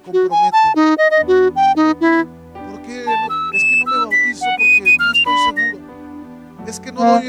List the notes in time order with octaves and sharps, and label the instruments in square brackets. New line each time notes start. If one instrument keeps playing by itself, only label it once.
[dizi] F#4
G#5
A5
D#4
D#5
D#5
F#4
G5
D#4
E4
[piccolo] A5
E6
E7
E6
B6
F#5
D#7
D#7
F6
F7
B5
A#6
[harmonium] A#3